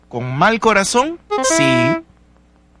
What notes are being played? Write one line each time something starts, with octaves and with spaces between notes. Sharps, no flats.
G#4
C4
C5
E4